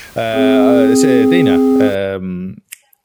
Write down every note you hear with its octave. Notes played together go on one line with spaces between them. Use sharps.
C4 G#4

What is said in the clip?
Äh, see teine ähm,